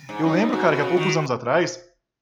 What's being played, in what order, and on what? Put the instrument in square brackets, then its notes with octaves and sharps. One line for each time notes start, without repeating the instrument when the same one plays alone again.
[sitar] G#2
[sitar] F#2 [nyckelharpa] D#4
[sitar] F#2
[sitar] G#2 [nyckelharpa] F#4
[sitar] B2
C#3
D#3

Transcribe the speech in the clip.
Eu lembro, cara, que há poucos anos atrás